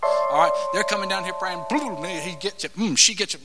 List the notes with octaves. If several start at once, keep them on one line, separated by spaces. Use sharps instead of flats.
C#5 D5 E5 A5 C6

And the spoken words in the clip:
All right. They're coming down here praying. Boom, he gets it. Mm, she gets it.